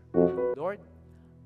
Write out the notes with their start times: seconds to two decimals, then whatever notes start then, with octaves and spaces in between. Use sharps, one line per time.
0.14 F2 F#4
0.37 B4